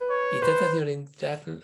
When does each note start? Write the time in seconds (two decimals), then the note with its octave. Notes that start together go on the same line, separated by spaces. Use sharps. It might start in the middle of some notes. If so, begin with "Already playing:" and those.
Already playing: B4
0.10 C#5
0.42 B4 C5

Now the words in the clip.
y tratas de orientar